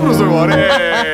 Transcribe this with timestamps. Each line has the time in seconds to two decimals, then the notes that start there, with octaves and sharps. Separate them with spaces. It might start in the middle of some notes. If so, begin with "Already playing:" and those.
Already playing: D#3 C#5
0.11 A#3
0.51 C#5